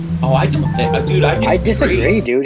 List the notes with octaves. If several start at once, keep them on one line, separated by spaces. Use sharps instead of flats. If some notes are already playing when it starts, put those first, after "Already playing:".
Already playing: E3
F2
D3
A1
G2
E3 A5
G5
F2
A#4
D2 A4
D3 A4
A#1 A4
A2 C5
C2
C3
C2
A#2
D5